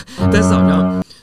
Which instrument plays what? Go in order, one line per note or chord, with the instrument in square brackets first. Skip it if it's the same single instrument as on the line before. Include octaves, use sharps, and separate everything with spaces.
[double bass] F#2